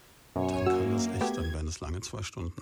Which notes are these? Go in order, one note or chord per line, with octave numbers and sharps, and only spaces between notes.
F#2 B2 C#5 G#5
A#3 F#4 E6
A3 B3 G4 G#6